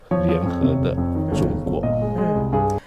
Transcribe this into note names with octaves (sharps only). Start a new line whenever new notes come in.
F3 C#5
F3
F2
C3
F1
F2
D#3
G1
G1
G1
A#2 D#5
G#3
G#3
C2
G2 G#4